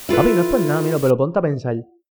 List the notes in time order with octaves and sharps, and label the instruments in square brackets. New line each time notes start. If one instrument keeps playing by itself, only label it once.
[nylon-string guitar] E4 F4 A4 B4